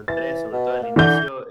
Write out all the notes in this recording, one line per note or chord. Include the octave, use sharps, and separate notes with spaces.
E3 A6
B2
A#3
D3 E3 G6